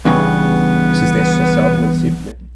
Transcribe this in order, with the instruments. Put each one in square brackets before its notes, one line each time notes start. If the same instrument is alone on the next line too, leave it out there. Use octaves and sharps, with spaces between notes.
[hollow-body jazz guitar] E2 G2 C#3 [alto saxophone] B3